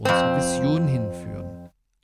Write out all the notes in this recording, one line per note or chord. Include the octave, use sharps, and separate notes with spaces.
F2 C4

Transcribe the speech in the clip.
unserer Vision hinführen.